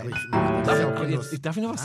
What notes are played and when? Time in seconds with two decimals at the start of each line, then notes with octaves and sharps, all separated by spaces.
0.12 F#6 D#7
0.33 D#2 A2 F#3 D4 G4 A#5
0.68 A4 C#5 D5 F6 A6